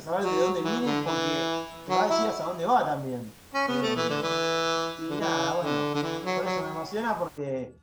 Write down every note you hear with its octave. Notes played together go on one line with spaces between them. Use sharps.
F#3
E3
D3
E3
F#3
E4
C#4
B3
A3
E3
D3
E3
D3
E3
D3
D3
E3
F#3
F#3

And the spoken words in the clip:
saber de dónde viene porque te va a decir hasta dónde va también. Eh, y nada, bueno, por eso me emociona porque